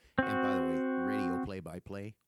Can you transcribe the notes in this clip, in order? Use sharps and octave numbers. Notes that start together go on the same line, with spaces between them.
C4 F#4